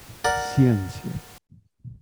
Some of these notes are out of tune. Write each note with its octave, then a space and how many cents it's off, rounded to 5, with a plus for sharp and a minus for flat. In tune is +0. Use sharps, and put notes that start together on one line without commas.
A#4 +0 D5 +0 F#5 +0